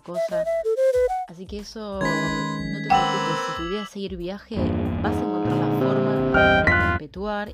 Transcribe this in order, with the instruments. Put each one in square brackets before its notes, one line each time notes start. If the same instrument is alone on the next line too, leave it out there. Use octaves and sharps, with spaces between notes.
[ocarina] E5
D#5
E5
A4
C5
B4
F#5
[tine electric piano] D#3 G#3 C#4 [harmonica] B4 C6 [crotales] G#6 B6
[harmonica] A#3 C4 B4 [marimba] F#5 G5 [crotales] D6 E6 F#7
[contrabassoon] A#1 [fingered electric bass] E2 G2 A#3
[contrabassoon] G#2
[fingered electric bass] A#2 D3
[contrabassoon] C3
[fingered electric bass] A#1 E2 G2 [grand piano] D#5 F6 [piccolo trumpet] G5
[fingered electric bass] E2 G2 F#3 [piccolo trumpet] F4 [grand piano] F#6 B6